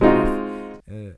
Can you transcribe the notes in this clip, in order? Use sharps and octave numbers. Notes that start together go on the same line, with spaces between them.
G#3 C4 D#4 F4 F#4